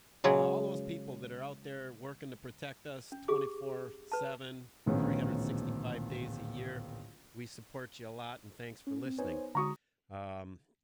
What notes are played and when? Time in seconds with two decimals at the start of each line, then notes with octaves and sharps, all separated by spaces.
0.24 C#3 F#3 G#3
3.12 C#4
3.28 G4 G#4 D6
4.12 B4 A5
4.86 D1 A#1 A2 D#3 B3 C#4
8.87 C#4
9.05 C4
9.18 B3 D#4 C5 C#5 G#5
9.55 D3 G#3 F#4 A#5 C#6 D#6